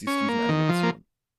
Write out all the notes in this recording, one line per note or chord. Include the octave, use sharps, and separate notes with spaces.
C#4
A#3
D#3
F3
A#3